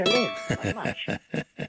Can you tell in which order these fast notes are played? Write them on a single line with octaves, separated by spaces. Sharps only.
E5 D6 C#6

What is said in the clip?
הלב, ממש.